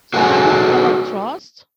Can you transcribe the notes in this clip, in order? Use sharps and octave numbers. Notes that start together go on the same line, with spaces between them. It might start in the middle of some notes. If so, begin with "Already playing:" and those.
F#4 G#4 A4 B4 C#5 G#5